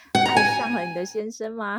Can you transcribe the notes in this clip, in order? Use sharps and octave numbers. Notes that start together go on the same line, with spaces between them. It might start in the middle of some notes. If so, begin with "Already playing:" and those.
F#5
A#5
G#5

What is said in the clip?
爱上了你的先生吗？